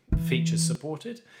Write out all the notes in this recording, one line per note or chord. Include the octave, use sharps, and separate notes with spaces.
E3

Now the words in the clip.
features supported.